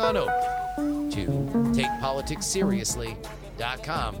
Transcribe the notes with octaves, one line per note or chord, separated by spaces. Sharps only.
B4
F#5
D4
C#3
A#3
G#5
G3